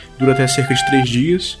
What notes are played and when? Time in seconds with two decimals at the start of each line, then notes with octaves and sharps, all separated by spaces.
0.21 F5
0.68 G5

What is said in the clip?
dura até cerca de 3 dias.